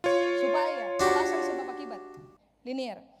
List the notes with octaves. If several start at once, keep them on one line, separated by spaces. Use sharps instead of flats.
F4 C#5
D4 F#4 G4